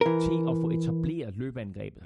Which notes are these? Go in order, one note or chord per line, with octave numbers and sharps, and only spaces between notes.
E3 A#4